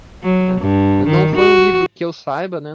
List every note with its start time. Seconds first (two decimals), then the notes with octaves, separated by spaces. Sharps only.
0.23 F#3
0.61 G2
1.07 D#3
1.36 F#4